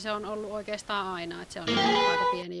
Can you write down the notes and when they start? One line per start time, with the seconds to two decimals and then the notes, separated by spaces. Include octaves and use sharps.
1.68 A#3
1.77 G4
1.86 G#4
1.95 B4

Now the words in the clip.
se on ollut oikeastaan aina, että se on mm. ollut aika pieni